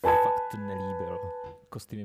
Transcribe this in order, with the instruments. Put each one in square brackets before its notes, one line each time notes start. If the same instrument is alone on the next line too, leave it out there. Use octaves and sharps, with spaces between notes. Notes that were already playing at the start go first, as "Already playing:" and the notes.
[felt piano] B4 G#5 A5 G#6